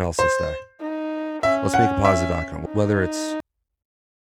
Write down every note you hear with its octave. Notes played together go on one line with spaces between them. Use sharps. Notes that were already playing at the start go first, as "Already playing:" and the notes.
C5
D#4
C#4 E5
F#5
E5
D#4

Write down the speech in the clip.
else this day. Let's make a positive outcome. Whether it's,